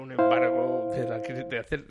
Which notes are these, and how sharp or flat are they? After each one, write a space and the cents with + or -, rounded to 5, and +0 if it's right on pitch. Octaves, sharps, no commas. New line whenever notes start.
E4 +0 C5 +0 F5 +0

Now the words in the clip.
un embargo de, la, de hacer,